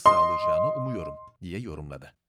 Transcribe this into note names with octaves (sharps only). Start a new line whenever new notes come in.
D#5 C6